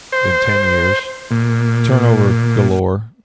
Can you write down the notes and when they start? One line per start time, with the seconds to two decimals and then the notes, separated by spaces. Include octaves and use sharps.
0.12 C5
1.31 A#2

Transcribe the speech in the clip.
in 10 years, turnover galore.